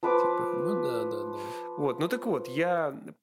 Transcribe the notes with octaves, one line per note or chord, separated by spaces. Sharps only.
F3 B4 D6